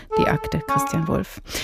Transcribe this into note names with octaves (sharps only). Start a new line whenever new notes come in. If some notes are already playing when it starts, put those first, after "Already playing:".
A4
C#4